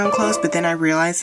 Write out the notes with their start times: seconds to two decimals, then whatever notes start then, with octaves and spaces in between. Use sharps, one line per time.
0.05 D5
0.14 C5
0.22 E4
0.30 D5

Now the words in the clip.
own clothes, but then I realized